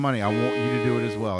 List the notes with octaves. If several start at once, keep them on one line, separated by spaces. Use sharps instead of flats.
D#4 G#4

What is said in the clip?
money. I want you to do it as well.